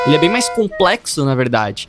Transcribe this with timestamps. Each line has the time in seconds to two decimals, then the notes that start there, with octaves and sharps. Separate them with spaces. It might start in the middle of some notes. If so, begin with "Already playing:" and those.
Already playing: B4 F5
0.71 D#5